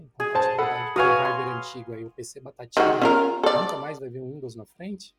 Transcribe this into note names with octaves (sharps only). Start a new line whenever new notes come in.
G#4
C5 A5
A4 F#5 B5
F#4 B4 C#5 F5 G#5 D#6
C6
D#3 G#3 F#4
C#4 F4 A#4
A4 D5